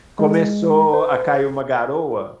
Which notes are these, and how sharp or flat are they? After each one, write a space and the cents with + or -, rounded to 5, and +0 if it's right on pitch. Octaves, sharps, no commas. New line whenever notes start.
G#3 -10
C5 -40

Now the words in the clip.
começou a cair uma garoa.